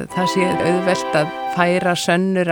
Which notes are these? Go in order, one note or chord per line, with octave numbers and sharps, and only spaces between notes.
C4 E4 G4 B5
G5